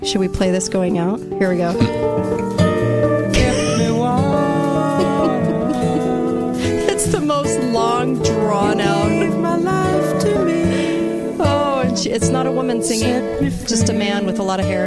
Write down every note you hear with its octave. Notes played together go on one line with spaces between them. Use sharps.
D4 G4
F#3
F#3 A4
A#3
D4 F#4
F#3
F#3 G4
A#3
A#3 A#4
A#2
A4
D#4
A#4
G3
A#3 D#5
A#2
D#4 D5
G3
D4
D#3
D#3
G3
D4 D5
D#3
D#3 D#5
G3
D#4 D#5
F#3
F#3 D#5
C4
D#4 F#4
F#3
F#3
C4
C4
D#3
D#3
F#3
C4 G4
D#3
D#3 A4
F#3
C4 G4
D#3
D#4
F#3
C4
D#3
D#4 D5
F#3
C4 D#5
F#3
D#4
A3
C4
F#3
D#4
A3
G3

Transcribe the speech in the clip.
Should we play this going out? Here we go. it's the most long, drawn out. And she, it's not a woman singing, just a man with a lot of hair